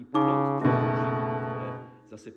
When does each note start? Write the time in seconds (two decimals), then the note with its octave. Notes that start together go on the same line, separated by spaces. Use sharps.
0.14 C#3 D#4 D6
0.61 F#1 B2 A3